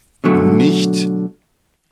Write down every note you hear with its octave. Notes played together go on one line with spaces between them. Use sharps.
B2 D3 F#3 A3